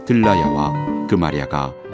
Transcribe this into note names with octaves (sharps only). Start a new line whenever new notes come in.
D3 A#5
A3 D4
D3
A3 D4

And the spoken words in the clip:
들라야와 그마리아가